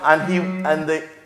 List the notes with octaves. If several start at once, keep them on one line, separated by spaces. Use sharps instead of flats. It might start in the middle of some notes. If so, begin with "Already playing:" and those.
F#3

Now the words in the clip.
And, he, and the,